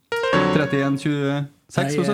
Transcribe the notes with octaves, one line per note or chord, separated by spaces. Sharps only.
A#4
C5
F2 D3 F#3 C#5